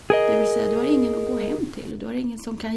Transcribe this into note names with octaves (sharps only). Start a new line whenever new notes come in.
G#4 A#4 D#5